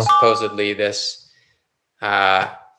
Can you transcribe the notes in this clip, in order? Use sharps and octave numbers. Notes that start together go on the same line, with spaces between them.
G#5 D6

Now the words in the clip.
supposedly this, uh,